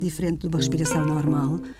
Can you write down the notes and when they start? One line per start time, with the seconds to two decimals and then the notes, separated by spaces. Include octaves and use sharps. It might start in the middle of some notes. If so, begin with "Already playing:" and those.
Already playing: D#3
0.19 C2
0.54 C3 D#3
0.85 B4
0.91 E2 A#4 C5
1.27 C3 E3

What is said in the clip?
diferente de uma respiração normal,